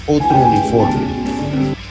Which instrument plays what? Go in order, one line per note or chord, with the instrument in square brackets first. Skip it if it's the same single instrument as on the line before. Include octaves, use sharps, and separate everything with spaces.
[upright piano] E3 G#5
G5
G#3 C#4 G#5
E3
G#3 C#4
B2 A5
G#3 C#4
B2
G#3 C#4
D3
G3 C4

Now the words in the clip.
otro uniforme.